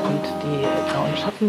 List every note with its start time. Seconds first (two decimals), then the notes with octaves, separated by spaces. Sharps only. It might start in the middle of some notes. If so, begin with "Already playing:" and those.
Already playing: G3 D#4
0.22 F2
0.63 F2 D#4
1.05 D3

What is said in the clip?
und die grauen Schatten,